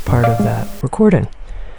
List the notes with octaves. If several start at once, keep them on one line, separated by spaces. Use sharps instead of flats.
F#2
D5 F5
G#3